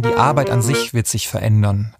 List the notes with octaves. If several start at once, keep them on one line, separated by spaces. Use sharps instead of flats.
A#3 A#4
A#2
G3
A#2
A#4